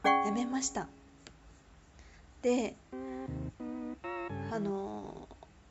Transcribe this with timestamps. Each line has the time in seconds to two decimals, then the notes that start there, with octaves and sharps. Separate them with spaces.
0.04 C#4 G#4 D5 F#5 G5 C#6
2.93 C4 G4
3.28 D#2 C3
3.60 B3 D#4
4.04 F4 C#5 A#5 E6
4.30 G2 C#3 A4 G#5
4.54 E3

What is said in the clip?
やめました。であの